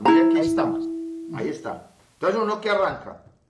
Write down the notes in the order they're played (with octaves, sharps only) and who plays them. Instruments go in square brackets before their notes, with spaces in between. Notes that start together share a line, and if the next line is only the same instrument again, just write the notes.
[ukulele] E4 A#5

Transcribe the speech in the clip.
Mire aquí Ahí estamos. Ahí está. Entonces uno que arranca.